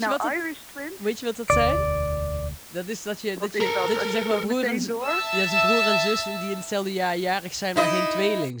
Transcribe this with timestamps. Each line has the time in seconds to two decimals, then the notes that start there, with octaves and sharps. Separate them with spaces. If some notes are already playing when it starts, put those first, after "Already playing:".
1.50 E1 D2 D5
3.61 A4 A#4
5.05 E5 A5 E6
7.76 D#4 E4 D#5